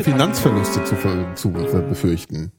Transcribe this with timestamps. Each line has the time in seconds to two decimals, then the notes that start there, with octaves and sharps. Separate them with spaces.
0.05 C4 C#4
0.42 C3 G3 A3 C4 C#4
1.55 F2 C#3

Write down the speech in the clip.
Finanzverluste zu, zu befürchten.